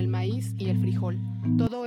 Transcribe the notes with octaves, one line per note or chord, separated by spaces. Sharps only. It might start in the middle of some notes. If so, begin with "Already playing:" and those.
Already playing: A2 F#3 C4
A2 F#3 B3
A2 E3 B3 D#4